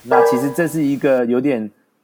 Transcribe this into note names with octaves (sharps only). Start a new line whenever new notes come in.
A#4 D5 G5 G#5 B5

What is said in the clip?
那其实这是一个有点。